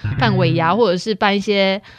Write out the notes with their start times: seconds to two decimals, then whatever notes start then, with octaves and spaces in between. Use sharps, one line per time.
0.04 G#2
0.11 B2
0.18 C3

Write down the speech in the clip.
办尾牙或者是办一些